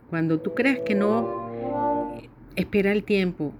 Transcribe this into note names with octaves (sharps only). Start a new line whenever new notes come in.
A2 E3
A2 E3
A#2 F4
G4
F4
A#2
C4
A#2 D4
A#2